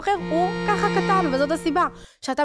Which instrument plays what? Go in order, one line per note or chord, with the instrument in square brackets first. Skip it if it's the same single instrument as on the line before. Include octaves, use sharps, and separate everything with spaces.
[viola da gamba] F3 A#4